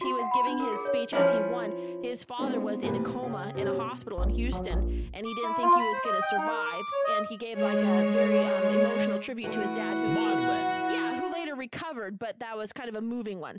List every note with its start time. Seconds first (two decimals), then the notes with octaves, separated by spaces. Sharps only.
0.01 F#4
0.19 F#5
0.31 B5
0.47 D4
0.60 A#4
0.72 G#4
0.85 C#5
1.13 F3 C#4 E4
2.38 G#3 B3 C4 D4 E4
2.82 B1 A2 C3 E3 A#3 B4
3.23 C#3 G5
3.55 C3 F#3 G3 C#4
3.73 B2
4.18 A#1
4.52 F#3
4.70 A#1
5.25 D6
5.43 E4
5.62 F4
5.79 B5
5.93 C5
6.04 D#5
6.22 G5
6.38 D#4
6.50 A#4
6.65 D6
6.92 C#5
7.04 D#5
7.53 G#3 C#5
9.44 E3 A3 E4 F#4